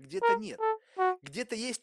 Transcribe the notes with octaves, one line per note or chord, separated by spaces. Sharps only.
A#4
A4
F#4